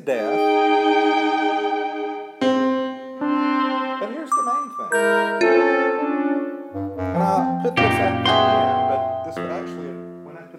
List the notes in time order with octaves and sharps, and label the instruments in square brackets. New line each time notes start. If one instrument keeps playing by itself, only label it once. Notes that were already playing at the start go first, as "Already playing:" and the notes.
[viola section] D#4 G#4 G5
[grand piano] C4
[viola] C4 C5 [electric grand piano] D4
[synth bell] D6
[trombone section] G#3 E4 A#4 [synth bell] G6
[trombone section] C4 C#4 A4 [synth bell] F4
[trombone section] C#4 D4
[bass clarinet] G2
F#2
F3
C4
[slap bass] F#2 A#2 [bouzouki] A#3 [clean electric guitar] D#4 G4
[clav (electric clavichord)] B2 F#4 G#4 [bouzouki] E5 G5 [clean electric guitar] C6
[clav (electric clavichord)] F2